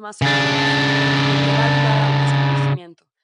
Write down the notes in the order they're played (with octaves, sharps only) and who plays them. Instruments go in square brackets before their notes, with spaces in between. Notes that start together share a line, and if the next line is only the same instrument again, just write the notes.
[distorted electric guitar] C#3 D4